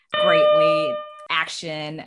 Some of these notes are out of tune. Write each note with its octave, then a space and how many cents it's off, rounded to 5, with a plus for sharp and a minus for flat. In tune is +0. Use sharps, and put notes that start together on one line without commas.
D5 +45